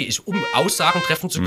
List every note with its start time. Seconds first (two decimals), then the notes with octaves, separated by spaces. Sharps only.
0.32 A#4
0.79 C5